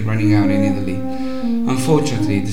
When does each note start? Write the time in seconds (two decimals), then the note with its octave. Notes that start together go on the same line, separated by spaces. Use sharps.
0.17 D#4
0.42 C#4
0.67 C4
1.17 C4
1.42 A#3
1.67 C4
2.17 D#4
2.26 C#4
2.34 C4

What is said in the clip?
running out in Italy. Unfortunately, the